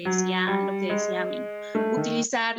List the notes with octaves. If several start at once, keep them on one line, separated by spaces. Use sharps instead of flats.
F#3
G3
G#3
A3
D#3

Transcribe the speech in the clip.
decía, lo que decía Mimo, utilizar